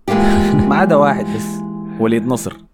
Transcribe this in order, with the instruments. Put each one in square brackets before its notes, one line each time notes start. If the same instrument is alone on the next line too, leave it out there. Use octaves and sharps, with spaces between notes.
[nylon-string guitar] E3 G#3 A#3 F4 G4